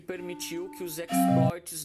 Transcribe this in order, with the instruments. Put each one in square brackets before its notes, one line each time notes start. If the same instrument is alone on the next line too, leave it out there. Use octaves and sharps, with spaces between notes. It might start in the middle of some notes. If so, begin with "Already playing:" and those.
[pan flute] D4
[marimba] F#3 F5 [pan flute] C4
[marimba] A2 C3 D#5